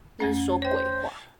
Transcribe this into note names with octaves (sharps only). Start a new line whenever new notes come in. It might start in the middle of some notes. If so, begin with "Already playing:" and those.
F2 A3 C#4
C5 C#5 G5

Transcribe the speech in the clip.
这、就是说鬼话。